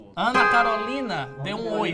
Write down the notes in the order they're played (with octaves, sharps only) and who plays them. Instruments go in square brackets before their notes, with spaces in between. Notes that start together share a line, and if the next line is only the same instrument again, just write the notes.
[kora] G#4 C5 G5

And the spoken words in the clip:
Ana Carolina, deu um oi.